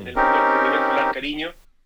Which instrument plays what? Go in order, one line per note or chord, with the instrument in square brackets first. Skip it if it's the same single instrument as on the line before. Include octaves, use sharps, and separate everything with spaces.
[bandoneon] C4 C#4 D#4 G4 A#4